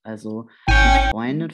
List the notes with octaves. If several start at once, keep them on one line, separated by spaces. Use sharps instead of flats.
G#1 C#5 G5 G#5